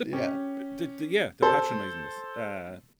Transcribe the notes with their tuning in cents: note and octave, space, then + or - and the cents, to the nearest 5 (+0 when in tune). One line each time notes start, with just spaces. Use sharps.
C#4 +0 G4 +0
A4 -10 C5 +5